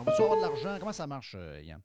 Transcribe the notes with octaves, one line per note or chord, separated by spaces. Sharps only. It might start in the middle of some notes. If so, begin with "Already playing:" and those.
D#5
A4
G#4